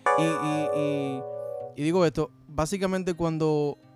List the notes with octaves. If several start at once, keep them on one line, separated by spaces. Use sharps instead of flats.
G#4 B4 C#5 D5 F#5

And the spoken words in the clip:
y, y- y- y digo esto, básicamente cuando